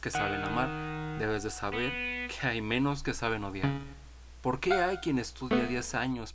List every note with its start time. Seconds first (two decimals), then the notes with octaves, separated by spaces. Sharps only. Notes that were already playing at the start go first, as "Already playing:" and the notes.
0.15 D#3 F#5
1.73 B3
3.64 C#3
4.71 F5 F#5
5.51 A3 B3